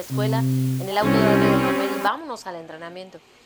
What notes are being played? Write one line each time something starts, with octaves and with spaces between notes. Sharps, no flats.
C3
C2 G3 C4 C#4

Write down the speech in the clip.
escuela, en el auto darle de comer y vámonos al entrenamiento.